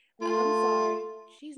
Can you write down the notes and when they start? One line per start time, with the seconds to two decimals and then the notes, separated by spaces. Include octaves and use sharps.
0.21 A3 F4